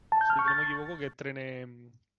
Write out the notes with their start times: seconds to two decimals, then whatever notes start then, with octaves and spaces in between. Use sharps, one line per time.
0.12 A5
0.21 G6
0.30 F6
0.39 C#6
0.48 A6